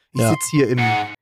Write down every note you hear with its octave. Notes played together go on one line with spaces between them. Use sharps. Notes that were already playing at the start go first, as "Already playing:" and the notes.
C6
G#2 F#5 C#7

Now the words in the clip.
Ich Ja. sitze hier im,